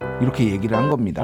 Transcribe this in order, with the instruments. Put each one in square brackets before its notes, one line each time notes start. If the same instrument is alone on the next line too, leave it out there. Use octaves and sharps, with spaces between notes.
[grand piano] C2 C3 G3 B4
C3 G3 C5